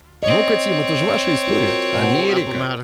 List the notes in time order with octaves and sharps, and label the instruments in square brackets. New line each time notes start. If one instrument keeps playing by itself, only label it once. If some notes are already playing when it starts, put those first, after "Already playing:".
[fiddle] C4 C#5 [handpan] D#5
[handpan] F4 F#4 A#4